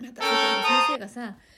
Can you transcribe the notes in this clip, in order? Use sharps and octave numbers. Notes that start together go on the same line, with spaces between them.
C#4 A4 A#4 G5
C5 A5 A#5 D#6